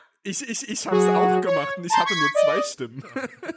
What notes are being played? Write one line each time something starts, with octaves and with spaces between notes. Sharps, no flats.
F#3 F#4 G#4
C#5
A5 A#5 C6 G6
C#6 G#6 B6
D5 D#5